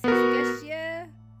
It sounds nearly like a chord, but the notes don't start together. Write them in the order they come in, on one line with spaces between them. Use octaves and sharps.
B3 A#4 F#4